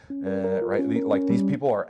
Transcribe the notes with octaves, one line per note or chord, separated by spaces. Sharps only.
C#4
A#4
A#4
F4
C#4
A#4
C#4
G3